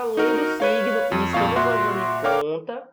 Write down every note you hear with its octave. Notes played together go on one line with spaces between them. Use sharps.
D#4 F#4 A#4
B4 C#5 F5
F2
F2 A#2 F5 C#6
A#2 F#4 E5 C6 F#6
A#4 C#5 F5 G5 D6 F6